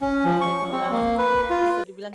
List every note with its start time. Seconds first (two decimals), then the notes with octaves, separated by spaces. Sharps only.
0.01 C#4
0.25 F3
0.41 C#6
0.72 C4
0.91 A#3
1.18 B4
1.50 F4